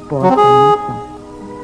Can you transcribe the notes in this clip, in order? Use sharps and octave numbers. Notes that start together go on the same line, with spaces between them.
F#3
C4
G#4